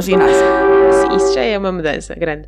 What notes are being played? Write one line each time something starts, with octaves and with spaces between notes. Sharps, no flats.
F#3 C#4 E4 G4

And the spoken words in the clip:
ginásio. Sim, isso já é uma mudança grande